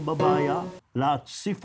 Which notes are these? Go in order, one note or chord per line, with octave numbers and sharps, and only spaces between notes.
F#3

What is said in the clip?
בבעיה, להציף